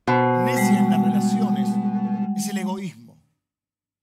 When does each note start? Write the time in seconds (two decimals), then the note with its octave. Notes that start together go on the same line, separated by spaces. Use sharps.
0.08 B2 C5
0.57 G3 G#3 F#5